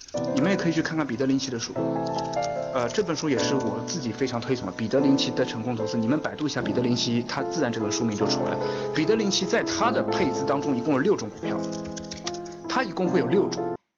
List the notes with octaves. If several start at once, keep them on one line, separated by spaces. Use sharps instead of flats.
C3 E3 B3 D5
C5
B4 D5
C3 E3 A3 C5 E5
E5 G#5
A5
E5 G#5
D5 F5
C5 E5
B2 A3 D4 B4 D5
E3 B3 D4 A4 C5
A4 C5
C3 F3 G#3 D4
F4 A4
E4 G#4
C3 G#3 D4 F4 A4
A4 C5
G#4 B4
G#4 B4
E4 G#4
F4
E4 G#4
E4
A2 G#3 C4 F4
F4 A4
F4 A4
F4
E3 G#3 C4
F4
E4
C3 F3 B3 D4 F4
E4 G#4
F4 A4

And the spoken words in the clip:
你们也可以去看看彼得林奇的书。呃，这本书也是我自己非常推崇的，彼得林奇的成功投资。你们百度一下彼得林奇，他自然这本书名就出来了。彼得林奇在他的配资当中一共有六种股票，他一共会有六种，